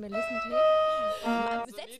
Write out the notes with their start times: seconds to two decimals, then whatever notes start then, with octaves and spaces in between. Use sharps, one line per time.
0.14 E5
0.52 D#5
1.24 A#3